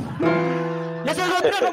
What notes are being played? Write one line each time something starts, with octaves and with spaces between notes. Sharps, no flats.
E3 F4